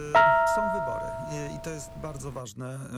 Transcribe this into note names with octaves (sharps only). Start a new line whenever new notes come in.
E5 A#5 F6